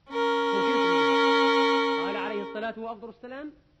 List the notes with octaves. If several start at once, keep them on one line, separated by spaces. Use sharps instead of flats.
C#4 A#4